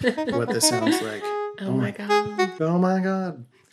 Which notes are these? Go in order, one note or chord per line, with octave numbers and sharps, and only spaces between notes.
D#4
C#4
B3
D#4
F#4
E4
F#4
G#4
G#4
F#4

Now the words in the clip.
what this sounds like. Oh, my god. Oh my god.